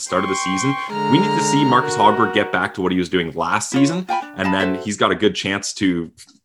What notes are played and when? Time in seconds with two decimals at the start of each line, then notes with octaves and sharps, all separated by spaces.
0.11 G5 C6 C#6
0.91 D3 G#3 A#5 F6
1.78 F#4 A#4
3.72 E4 F4 C#5
4.09 F4 G5 G#5 B5
4.22 D4
4.44 D#5 F5 A5 B5
4.60 F#4 A4 C5 E5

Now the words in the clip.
start of the season. We need to see Marcus Hogberg get back to what he was doing last season, and then he's got a good chance to